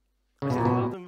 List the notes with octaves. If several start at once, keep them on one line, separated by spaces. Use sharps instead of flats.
C#3
B2
A#2
B2